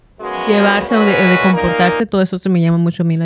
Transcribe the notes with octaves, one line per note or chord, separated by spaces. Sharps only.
F#2 C#3 G#3 B3 F#4
A#2 G#3 C#4 F#4 B4
A#2 A#3 D#4 A#4